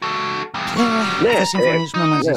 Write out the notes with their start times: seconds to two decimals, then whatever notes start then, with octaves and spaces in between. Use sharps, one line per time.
0.02 F#4 A4
0.54 E2 G3
0.77 F#3 G3
1.30 A#5
1.55 B5
1.94 D#4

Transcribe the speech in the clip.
Και Ναι, θα ε, συμφωνήσουμε μαζί ναι.